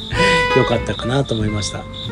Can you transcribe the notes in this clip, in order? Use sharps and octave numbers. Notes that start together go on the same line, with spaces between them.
B4